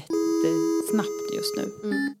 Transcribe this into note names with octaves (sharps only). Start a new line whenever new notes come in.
E4 G#4
G#4
C#4 A6